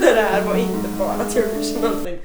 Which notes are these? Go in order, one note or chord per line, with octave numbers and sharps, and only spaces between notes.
A3
F#3
F#3
G#2
G#2
G#3
A3
D4
D4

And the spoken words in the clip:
det här var inte bara att Eurovision har stängt